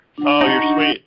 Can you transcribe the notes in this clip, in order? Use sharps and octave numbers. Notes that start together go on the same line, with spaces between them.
D4 F#5
D#4 F#4 A5
D4